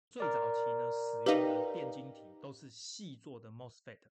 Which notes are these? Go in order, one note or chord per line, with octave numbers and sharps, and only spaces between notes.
A#4 D5
D#4 G4 B4 F5